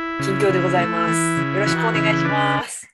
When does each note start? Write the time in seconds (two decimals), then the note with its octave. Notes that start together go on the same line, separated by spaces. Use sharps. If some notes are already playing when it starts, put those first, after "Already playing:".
Already playing: E4
0.19 C#3
0.49 C#3
0.78 A3
1.07 E3
1.37 C#3
1.66 E3 F#4
1.95 C#3 E4
2.25 D4 B4